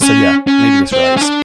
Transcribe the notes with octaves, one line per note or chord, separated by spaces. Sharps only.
C#4
C#4
C4
C#4
D4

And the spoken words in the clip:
So yeah, maybe this relates.